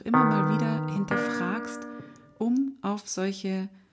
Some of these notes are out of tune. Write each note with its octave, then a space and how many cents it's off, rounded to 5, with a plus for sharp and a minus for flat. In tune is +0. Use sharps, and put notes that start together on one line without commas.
D#3 -15 B3 +0
A#3 +35 D4 +0